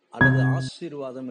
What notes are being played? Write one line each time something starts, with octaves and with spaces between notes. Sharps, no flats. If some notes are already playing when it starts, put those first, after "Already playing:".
C3 G#6